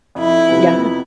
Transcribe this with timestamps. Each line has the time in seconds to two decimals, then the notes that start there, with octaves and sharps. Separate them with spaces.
0.15 F2 E4
0.49 C3 F3 B3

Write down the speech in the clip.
ja,